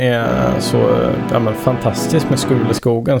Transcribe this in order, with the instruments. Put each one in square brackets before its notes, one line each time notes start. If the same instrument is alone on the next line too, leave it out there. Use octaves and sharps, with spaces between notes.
[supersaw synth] A#2 G3 B3 E4 [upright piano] C#3 E3
[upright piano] E3
D3 F#3
D3 F#3
D3
C#3 E3
C#3 E3
B2 D3
G2 B2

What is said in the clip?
är så ja, fantastiskt med Skuleskogen